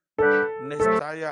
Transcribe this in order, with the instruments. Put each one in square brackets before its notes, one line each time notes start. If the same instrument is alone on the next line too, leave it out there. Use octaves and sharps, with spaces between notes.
[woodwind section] D3 G3 D4 G4 B4 [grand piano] A4
[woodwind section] C3 F#3 A3 [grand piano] A4